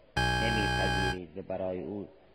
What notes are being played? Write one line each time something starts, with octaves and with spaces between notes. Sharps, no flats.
B1 G#5 G6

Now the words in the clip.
نمیپذیرید و برای او